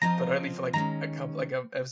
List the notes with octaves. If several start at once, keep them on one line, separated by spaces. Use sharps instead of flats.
F3 C4 F4 C5 D#5 A#5
D#3 G#3 C#4 A#5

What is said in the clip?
but only for like a couple like a,